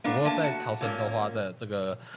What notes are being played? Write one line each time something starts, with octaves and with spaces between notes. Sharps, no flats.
A#3 B3 D4
A3 A#3 G#5 A5
F#4
A#2 A#3 C#4